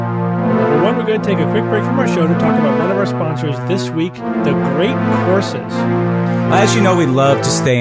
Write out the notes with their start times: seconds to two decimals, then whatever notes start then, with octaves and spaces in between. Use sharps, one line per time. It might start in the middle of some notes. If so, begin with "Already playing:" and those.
Already playing: A#2 F3
0.36 A3 B3
1.12 A#2 F3
1.88 A#3
2.25 A3 B3
2.64 B2
4.16 A2 F3 A#3
4.55 A#3
4.93 A3 B3
5.68 A#2 F3 A#3 C4
6.44 F4 G4
7.20 A2 E3 G4 A4